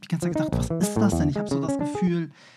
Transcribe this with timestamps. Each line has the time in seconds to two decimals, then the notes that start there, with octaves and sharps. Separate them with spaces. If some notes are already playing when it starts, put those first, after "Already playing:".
0.22 F3
0.36 D#4
0.52 A#1
0.70 E3
0.83 G#3
0.96 A2
1.12 E2
1.36 G#3
1.51 C#3
1.69 C#4
1.81 D4
1.95 G#4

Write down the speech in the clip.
die ganze Zeit gedacht, was ist das denn? Ich habe so das Gefühl,